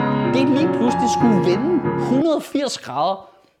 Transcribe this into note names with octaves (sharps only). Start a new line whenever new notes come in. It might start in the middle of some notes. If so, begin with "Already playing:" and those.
Already playing: C#2 C#3 G#3 B3 A#5
A#2
F#3 C#4
F2 G#5
C#3 F3 A#3
C#2
C#3 F3 A#3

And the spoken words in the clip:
det lige pludselig skulle vende 180 grader